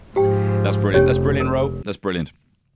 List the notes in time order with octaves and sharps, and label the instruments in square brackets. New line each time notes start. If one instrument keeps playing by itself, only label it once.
[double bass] G#2 F3 [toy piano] G4 G5
[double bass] F1 [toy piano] C#4 G4 C#5
[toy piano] A#4